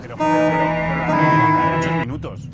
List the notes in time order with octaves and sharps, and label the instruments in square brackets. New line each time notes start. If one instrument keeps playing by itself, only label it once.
[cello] E3 [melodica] D#4
[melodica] D#4
[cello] D#3 [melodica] E4
[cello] E3